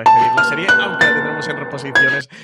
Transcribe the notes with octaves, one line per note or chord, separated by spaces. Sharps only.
A5
F6
F#6
A6
G#6